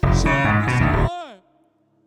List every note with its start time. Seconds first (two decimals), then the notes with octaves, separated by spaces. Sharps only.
0.03 F1
0.25 C#3
0.44 G#2
0.67 B2
0.80 D2
0.93 D1